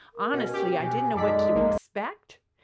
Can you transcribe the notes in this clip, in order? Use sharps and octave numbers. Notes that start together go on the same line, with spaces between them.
A#4
B2 C#4
G4 G5
B2 G#5
F#2 G#3 D#4 A4 D5 B6
A#1 A#3